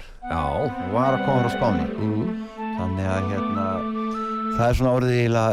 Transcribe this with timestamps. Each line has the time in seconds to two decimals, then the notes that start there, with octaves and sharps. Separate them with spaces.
0.21 B3 F#5
0.61 C4
1.00 G3 F#5
1.39 A3
2.58 A3 A5
2.78 B5
2.97 B3
3.16 D6
3.36 A3 D6
3.55 E6
3.76 D6
3.95 D6
4.14 E6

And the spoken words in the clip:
Já og var að koma frá Spáni. mm. Þannig að hérna, það er svona orðið